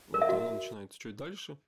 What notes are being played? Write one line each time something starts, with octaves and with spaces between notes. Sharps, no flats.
A#4
E5
F#4